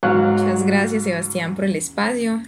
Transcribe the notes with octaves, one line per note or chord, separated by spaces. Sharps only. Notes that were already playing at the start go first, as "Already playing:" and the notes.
G#2 F#3 C#5 F5 F#6